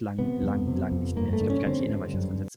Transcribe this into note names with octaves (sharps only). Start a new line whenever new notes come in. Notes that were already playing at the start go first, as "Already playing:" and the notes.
C3 B3
F2
C3
F2
G2 A#3
A3
D3
C#4
D3 C4
G2
F#2